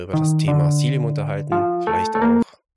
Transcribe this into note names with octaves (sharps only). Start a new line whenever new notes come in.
D#3
D3
F3
A3
A3
A#3